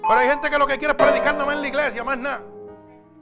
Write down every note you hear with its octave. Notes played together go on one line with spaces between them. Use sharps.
A5 C6 C#6
G3 C4 G#4 A#4 D#5 E5 A#5
C5 A#5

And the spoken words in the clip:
Pero hay gente que lo que quiere es predicar no en la iglesia, más nada.